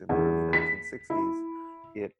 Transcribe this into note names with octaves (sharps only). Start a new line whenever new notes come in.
E2
B6
E4